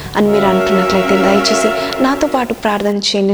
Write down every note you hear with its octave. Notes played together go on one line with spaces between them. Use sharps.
C#4 F#4 A#4 E5 F5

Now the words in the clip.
అని మీరు అంటున్నట్లయితే దయచేసి నాతో పాటు ప్రార్థన చేయండి.